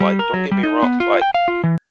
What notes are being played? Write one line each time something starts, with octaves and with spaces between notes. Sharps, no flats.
G3
A#4
F#3
G3
D#4
B3
F4
G5
F5
F4
E3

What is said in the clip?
Like, don't get me wrong. Like,